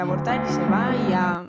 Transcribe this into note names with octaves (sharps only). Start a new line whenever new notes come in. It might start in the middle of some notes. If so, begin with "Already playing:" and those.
Already playing: D3
D2
D2
D3
G2
B3
G2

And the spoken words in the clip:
abortar y se va y ya